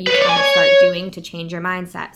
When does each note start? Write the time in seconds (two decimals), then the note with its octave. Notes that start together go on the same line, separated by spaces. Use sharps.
0.07 B4
0.14 C#5
0.22 D5
0.29 G#5
0.37 C#5